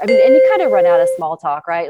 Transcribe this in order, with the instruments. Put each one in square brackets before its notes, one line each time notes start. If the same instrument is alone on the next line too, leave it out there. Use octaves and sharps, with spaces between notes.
[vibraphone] C5